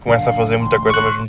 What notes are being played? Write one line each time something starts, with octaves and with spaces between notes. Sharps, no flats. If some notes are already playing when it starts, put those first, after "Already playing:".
F#1 B2 D3 F5
A1 D2 G#2 C6
C#6 F#6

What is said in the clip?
começa a fazer muita coisa ao mesmo